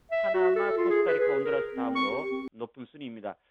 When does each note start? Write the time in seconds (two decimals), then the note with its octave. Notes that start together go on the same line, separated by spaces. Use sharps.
0.11 E5
0.34 F#4
0.56 A4
0.77 F4
0.90 G#4
1.08 B4
1.20 G#4
1.45 A#4
1.74 C4
1.95 C#6
2.11 G4
2.31 C4